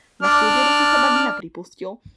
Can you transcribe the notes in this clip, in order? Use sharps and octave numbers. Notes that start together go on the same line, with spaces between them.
D4 F6